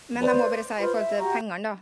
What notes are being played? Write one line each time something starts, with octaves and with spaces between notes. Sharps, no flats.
E4 B4 C5 D5
D6
F4 B4 C5 B5
E4 E5
F#4 G4 A#5 C#6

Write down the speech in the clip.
Men jeg må bare si i forhold til pengene, da.